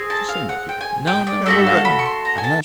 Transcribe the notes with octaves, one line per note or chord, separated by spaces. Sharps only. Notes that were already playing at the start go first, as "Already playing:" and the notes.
Already playing: C4 G#4
A5
F5
F#5
G5
G#5
G5
D5
A3 D4 F#4 A4 E5
F5
B5
C#6
C6
A#5
G#5
A5